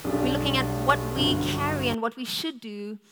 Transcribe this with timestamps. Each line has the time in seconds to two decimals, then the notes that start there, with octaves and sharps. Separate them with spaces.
0.04 B1 B2 G3 D4 F#4
1.16 G1 G2 F#3